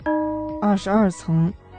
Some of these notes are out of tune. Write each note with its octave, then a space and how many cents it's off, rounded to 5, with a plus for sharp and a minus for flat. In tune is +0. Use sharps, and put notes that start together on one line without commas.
D#4 +0 D#5 -40 B5 -40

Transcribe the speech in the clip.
二十二层，